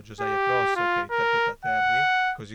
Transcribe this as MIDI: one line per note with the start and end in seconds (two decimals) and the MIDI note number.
0.20 0.72 67
0.76 1.02 65
1.11 1.50 70
1.65 2.34 78